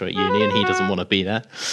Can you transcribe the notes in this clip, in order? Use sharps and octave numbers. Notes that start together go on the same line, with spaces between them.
G#4
B4
C5
B4
F#4